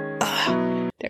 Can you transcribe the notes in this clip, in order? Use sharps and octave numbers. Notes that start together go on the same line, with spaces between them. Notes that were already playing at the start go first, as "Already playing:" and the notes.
Already playing: D#3 G#3 C#4 G#6
B2 F#3 B3 E4